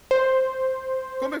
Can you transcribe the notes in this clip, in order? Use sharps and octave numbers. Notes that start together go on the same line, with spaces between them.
C5